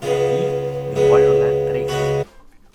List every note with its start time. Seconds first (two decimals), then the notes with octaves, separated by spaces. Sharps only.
0.02 C#2 C#3 G#3 B3 F4
0.96 C#2 C#3 G#3 B3
1.88 C#2 C#3 G#3 B3 F#4